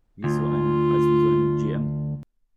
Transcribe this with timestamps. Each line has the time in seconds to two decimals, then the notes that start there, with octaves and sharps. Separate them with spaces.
0.24 D2 F4